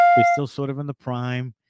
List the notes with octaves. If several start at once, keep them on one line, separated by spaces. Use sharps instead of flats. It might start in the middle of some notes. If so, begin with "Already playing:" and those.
Already playing: F5